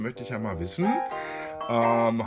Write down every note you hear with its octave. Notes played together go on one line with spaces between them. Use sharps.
G2
C4 A#4 G5 G#5
D#3 D#4 F4 G4
E4 C#6
F4 G4 B4 E5 F#5 G5 A#5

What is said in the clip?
möchte ich ja mal wissen, ähm,